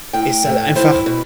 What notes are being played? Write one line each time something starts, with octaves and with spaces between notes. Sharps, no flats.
A2 G5
A2
E4 C5
B2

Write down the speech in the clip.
ist das einfach